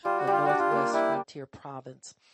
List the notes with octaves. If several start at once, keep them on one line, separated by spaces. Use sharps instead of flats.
G3 F4
F#4
G3 F4
D4 F#4
F4
A#3
G3 E4